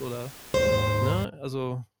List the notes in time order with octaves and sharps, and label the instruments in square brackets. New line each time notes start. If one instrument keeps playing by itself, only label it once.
[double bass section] D#2 G#2 [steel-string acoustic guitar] C5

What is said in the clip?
oder, ne, also